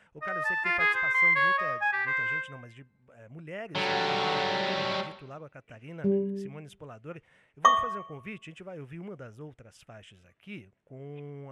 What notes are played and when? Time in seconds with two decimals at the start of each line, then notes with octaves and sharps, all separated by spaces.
0.22 D#5
0.45 A5
0.65 F4
0.79 G#4
0.94 C5
1.14 C6
1.36 C#5
1.58 D#5
1.81 G#5
1.93 G4
2.07 C5
3.75 D3 F#3 G3
6.04 G3
7.65 E5 C#6 D6